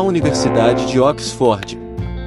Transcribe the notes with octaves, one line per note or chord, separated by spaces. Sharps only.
D2 C4